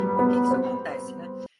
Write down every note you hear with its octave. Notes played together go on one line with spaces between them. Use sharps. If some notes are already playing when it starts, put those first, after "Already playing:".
Already playing: F#3 G3 B3
B3
C4